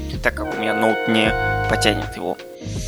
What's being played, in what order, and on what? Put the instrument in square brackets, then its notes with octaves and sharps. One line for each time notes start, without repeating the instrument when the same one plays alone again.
[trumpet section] F4 A#4 C5 F#5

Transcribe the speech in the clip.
так как у меня ноут не потянет его.